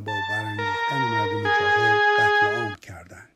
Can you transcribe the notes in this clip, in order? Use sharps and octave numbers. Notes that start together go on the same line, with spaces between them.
A5
A#4
G#4